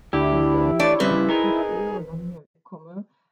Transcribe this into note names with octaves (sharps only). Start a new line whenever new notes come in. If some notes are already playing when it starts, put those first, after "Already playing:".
D2 D4 E4 G4
A3 D4 C#5 D5
F2 C#3 G3 C4 B4
D#4 G#4 A#4